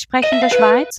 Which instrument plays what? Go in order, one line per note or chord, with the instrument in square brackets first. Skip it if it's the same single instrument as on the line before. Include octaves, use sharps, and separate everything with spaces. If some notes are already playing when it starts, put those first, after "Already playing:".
[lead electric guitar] D#5
E5
F5
B4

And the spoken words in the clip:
sprechende Schweiz